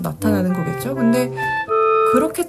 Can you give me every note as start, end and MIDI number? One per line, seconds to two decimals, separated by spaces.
0.17 0.40 43
0.49 1.57 48
0.49 0.83 67
0.96 1.22 64
1.38 1.62 81
1.70 2.31 69
1.70 2.21 87